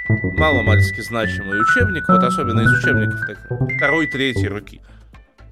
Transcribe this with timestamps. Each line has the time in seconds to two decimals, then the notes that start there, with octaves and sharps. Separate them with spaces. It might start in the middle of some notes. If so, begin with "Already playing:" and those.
Already playing: B6
0.10 A2
0.24 F#2
0.38 E2 B6
0.53 F#2
0.67 G2 B6
1.23 F#2 A6
1.52 F#6
1.60 E6
1.68 F#6
1.80 F#2
2.09 F#3 E6
2.44 G2
2.55 A2
2.65 B2 F#6
2.75 G6
2.83 B2 F#6
2.94 A2
3.22 G6
3.51 B2
3.60 C3
3.69 C7
3.79 B6
4.36 G2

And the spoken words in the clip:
маломальски значимый учебник, вот особенно из учебников так, второй, третьей руки,